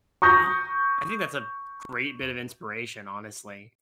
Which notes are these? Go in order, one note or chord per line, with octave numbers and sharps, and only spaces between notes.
C#6 D#6 G6 A#6